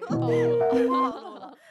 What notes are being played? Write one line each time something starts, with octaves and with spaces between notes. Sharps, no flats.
B2 E3 B3
A#4
E5 F#5
C4 B4
C6